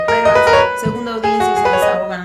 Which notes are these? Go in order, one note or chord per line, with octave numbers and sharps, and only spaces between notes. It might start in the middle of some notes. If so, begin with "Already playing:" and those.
Already playing: D#5
A#4
D#5
B4
A#4
C#5
B4
G#4
F#4
G#4
B4
C#5
D#5